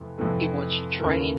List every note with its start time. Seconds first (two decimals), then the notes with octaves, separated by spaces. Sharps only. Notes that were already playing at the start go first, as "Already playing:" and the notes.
Already playing: F2 C3 E3 A3
0.18 F2 C3 E3 A3
0.99 D#2 C#3 E3 A3 A#4